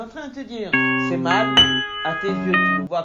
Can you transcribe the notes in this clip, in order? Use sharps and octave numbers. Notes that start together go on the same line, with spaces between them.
C3 C#5
G#4
F#7
F#2
D#5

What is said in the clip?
en train de te dire, c'est mal, à tes yeux, tu le vois